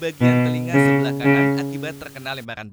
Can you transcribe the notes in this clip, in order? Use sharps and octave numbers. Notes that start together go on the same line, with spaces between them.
B2
C#3
C#3